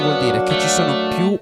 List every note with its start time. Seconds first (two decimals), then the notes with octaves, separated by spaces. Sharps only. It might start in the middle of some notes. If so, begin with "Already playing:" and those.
Already playing: F#3 A#3 B3 D4 F#4
0.51 A3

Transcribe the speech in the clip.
vuol dire che ci sono più